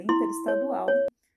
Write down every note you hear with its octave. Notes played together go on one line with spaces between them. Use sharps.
E4 C6
C#5
C#5